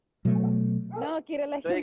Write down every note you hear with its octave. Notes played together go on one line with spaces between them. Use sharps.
B2 F#3 A3